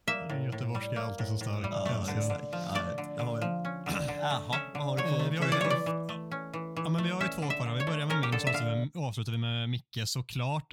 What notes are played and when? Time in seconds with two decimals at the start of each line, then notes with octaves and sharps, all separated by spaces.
0.08 A#3 E5
0.29 A2
0.52 A2
0.75 G3
0.96 A#3
1.19 A2
1.41 A2
1.64 G3
1.85 A3
2.08 D3
2.30 D3
2.53 F3
2.75 A3 D5
2.98 D3
3.19 D3
3.42 F3
3.65 C#4
3.86 D3
4.08 D3
4.30 A3
4.53 C#4 E5
4.75 D3
4.97 D3 C#5
5.19 A3
5.41 C#4 E5
5.52 D5
5.61 E3 C#5
5.70 D5
5.86 E3
6.09 A3
6.31 C#4
6.53 E3
6.76 E3
6.98 A3
7.21 C#4 E5
7.42 D3
7.50 E5
7.65 D3
7.80 C#5
7.87 A3
8.10 C#4 A#4
8.23 G4
8.32 D3 A4
8.47 E5
8.54 D3 F5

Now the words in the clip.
Ja, din göteborgska är alltid så stark. Ja, det är den. starkt. Ja. Där har vi en. Jaha, vad har du på, Eh, vi, på har ju, ja, men vi har ju två kvar. Vi börjar med min och så avslutar vi, avslutar vi med Micke såklart.